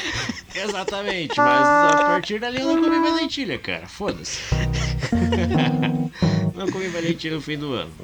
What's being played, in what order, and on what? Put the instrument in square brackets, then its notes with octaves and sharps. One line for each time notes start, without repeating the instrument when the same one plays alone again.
[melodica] D4
[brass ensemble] E4
[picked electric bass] B1 B2 D#3
F2 A#3
D#3 F3 B3 C4
G#2 D#3 E3 F#3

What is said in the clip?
Exatamente, mas a partir dali eu não comi mais lentilha, cara. Foda-se. não comi mais lentilha no fim do ano.